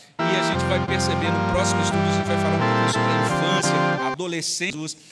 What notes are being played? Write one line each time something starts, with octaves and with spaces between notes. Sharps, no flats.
E3 A#3 E4 G4
F2 C3 G3
F2 C3 G3
G2 F3 A#3
G2 F3 A#3
G2 E3 G3
G2 E3 G3
A#2 G3 C4 E4 A4
A#2 G3 C4 E4 A4
D3 F3 C4 G4
D3 F3 C4 G4
C4 G4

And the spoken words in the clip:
E a gente vai perceber no próximo estudo, a gente vai falar um pouquinho sobre a infância, a adolescência.